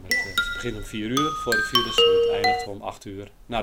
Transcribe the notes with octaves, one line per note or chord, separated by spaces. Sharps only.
B6
F6
D#6
G6
C#6
A#4
F#5